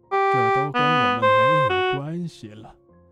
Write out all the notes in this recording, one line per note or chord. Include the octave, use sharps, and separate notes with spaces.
G4
B3
C5
F#4